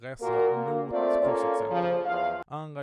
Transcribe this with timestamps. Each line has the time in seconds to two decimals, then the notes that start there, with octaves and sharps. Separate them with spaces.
0.21 A#2 A#3 F#4 A#4
0.56 A#3
0.90 A3 C4 F4 D5
1.21 A#3 C#4 F4 A4 C#5
1.69 C#3 F3
2.06 E2 F4 F5